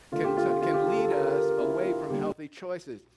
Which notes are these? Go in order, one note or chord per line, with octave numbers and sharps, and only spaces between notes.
D3 A3 F4
G4
F4
F4
F4
G4
A4
A4
A#4
G4
E4
F4
D3 G3 A#3 G4